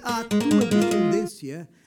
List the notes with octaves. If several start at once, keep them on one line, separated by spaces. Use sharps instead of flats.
A#3
G#3
A#3
G#3
A#3
G#3 F4
A#3
G#3